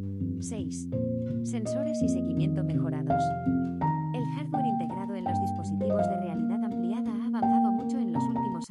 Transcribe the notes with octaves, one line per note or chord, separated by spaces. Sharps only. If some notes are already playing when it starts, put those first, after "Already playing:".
Already playing: G2
F2
F2
A#2 C5
A#2
A#3 D#5
F2
D#3
C3
F2 F5
F2
D#3 A#5
C3
A#3 G5
A#3 A#5
G2 G5
G3
C5
D#5
F3 F5
A#3
A#3
A#3
A#3 G5
A#3
C3 A#5
A#5